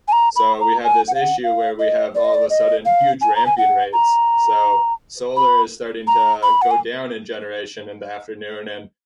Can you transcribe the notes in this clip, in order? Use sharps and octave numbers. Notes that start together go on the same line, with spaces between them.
G#5
A#5
B5
A#5
G#5
F#5
F5
F#5
F5
D#5
D5
D#5
D5
D#5
F5
G#5
A#5
G#5
F#5
A#5
B5
A#5
B5
F#5
G#5